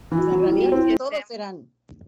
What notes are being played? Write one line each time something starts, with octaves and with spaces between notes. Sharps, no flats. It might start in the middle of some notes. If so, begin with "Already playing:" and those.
E3 E4
F#4
F#3
E4
G3
F#4
C4 E4